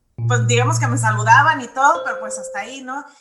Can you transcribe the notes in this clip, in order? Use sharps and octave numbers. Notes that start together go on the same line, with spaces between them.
A#2
C5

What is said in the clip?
pues digamos que me saludaban y todo, pero pues hasta ahí, ¿no?